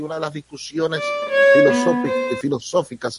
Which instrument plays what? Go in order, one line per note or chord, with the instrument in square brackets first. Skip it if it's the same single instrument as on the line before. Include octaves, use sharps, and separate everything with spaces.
[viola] D5
C#5
B3
C5